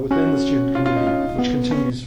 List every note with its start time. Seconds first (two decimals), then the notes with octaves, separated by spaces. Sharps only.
0.11 C#4 F#4
0.75 F4
0.86 F4
0.96 D#4
1.07 F4
1.39 B3
1.71 C#4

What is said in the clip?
within the student community, which continues